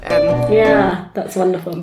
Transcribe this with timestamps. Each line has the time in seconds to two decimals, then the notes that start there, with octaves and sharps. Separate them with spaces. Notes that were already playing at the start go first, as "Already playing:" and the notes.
0.10 D5
0.28 B2 G#3 D4
0.65 E3 G#3 C#4 D5